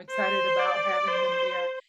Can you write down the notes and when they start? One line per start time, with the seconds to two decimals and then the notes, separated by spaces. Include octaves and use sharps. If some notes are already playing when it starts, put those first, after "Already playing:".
0.10 C5
0.59 D5
1.07 C5